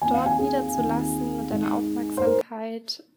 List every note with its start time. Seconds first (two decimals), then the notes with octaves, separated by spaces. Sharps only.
0.01 D#2 D#3 C4 F4 G#5
0.13 F5
0.26 G#5
0.38 G#4
0.76 D#2 D#3 C4 F4
1.51 G#2 G#3 D#4
2.17 C5
2.26 A#4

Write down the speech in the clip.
dort niederzulassen mit deiner Aufmerksamkeit,